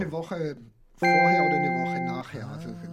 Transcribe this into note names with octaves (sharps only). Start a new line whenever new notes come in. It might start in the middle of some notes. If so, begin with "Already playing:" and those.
F3 G5 C7